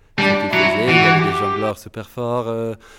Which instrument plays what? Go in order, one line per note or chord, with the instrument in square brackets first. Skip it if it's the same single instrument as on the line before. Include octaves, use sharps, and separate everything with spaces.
[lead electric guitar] G3 [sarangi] D4
[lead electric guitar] F#3 [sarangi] E4
[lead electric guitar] E3 [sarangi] F#4
[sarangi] G4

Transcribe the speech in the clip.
ce qu'il faisait. Il y avait des jongleurs super forts, euh,